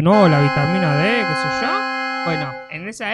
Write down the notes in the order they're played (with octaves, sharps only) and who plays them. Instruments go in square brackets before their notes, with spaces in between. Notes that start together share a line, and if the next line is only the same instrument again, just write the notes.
[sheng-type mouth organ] C4 G#5 C6 F#6